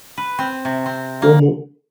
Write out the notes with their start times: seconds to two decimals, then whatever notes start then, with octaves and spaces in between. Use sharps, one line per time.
0.17 B4
0.39 C4
0.65 C3
0.86 C4
1.22 A#3